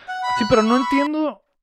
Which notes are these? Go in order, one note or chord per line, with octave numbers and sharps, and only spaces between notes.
F#5
B5
F#6
E6
C#6
B5